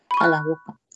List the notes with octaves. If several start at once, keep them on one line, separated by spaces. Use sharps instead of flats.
B5 C#6 F6 F#6 D#7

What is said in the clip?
a la boca.